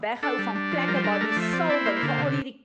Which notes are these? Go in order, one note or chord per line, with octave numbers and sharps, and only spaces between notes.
D4 A4
G3
D4
F3
G3 A#4
C5
D4 A#4
A4
A3 A#4
D5
F3
E5
C4 D5
E4 D5
A#3 C5
C5
D3
C5
C3